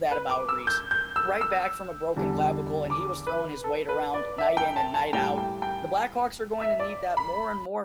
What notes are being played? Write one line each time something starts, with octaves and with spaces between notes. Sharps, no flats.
B4
D6
E6
G6
G6
E6
E6
E2 D3 G3
D6
B4
A4
B4
D5
E5
G5
A5
A5
A2 G3 G5
G5
G5
E5
D5
B5